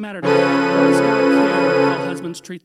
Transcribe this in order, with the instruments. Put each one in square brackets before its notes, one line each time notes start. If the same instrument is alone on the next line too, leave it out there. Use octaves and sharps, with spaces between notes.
[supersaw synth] C#3 F3 C#4 A4 B4 D#7